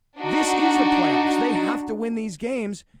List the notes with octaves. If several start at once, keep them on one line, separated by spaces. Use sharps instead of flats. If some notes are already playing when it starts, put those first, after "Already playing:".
D4 D#4 F#4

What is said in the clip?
this is the playoffs. They have to win these games.